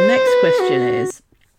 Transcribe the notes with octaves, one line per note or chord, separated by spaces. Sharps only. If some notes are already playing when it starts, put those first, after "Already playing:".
Already playing: C5
B4
F#4